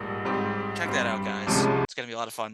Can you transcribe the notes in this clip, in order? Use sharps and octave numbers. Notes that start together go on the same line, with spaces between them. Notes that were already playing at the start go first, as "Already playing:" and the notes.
Already playing: A#1 G#2 G3 A#3
G#2 G3 C4 G4
G2 G3 C4 G4
C2 C3 F3 G#3 C#4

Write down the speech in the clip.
check that out, guys. It's gonna be a lot of fun.